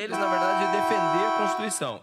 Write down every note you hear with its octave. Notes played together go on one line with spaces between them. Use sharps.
E4 F#4 G5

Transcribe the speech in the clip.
deles, na verdade, é defender a Constituição.